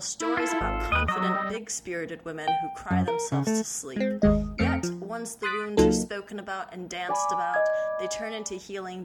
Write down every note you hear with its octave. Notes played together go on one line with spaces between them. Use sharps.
E4
F4 A4
G#1
D#2 B4 D#5
F#3 D#5 E6
G3
G5
F#2
A#4
C#3
A3
G#3 C4
G1 D#2 G#3 D#5
F2 A3 C4 F6 C#7 D7
F3
C6 D#6 F#6 A6 B6 D7
C#2 F#3 A#3 D#4 F4 A4
D5 G#5 B5
D#5 G#6